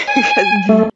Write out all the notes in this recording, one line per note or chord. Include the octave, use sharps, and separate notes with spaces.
G#5
A3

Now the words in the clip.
because mm-hmm.